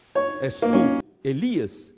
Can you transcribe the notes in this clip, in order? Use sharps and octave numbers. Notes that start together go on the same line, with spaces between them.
C#5
A#3
C#4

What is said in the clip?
És tu Elias?